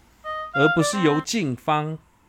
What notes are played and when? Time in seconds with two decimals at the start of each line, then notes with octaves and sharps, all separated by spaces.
0.25 D#5
0.55 F5
0.80 D5
0.93 C4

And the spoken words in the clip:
而不是由境方